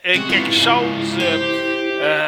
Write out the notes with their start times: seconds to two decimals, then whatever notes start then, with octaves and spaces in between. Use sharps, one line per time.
0.14 C3 G#3 F#4
0.30 G#2 B3 E4 F4
0.56 G#2 C#3
1.20 G4 C5